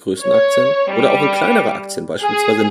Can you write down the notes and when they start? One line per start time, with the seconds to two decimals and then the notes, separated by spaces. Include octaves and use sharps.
0.23 C#5
0.93 G3
2.22 G#4